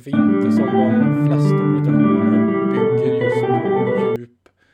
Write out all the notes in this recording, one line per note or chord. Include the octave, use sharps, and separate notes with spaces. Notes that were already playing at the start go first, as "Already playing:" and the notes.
A2 D4
G3
A2
G3 E4
A2 G4
E4
A2 B3
D3 D4
D3
D3
G3
D3
D3
A2 D4
G3 D4
E4
A2 D4
G3 E4
G3
G3
B2 A4
B2
B2
B2 B4
B2 A4
G4
B2 E4
G3 G4
B2 A4
B4
G3 A4